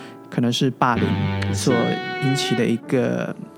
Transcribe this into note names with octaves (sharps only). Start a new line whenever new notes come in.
G2
F#4